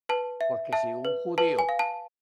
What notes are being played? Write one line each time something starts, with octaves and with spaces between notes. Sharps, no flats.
B4 A5
E5
E5 A5
B4
B4 A5
G#5
F5
A5